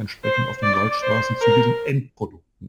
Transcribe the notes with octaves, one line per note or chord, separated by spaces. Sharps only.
C5
D5
C5
A#4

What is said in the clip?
entsprechend auf den Waldstraßen zu diesen Endprodukten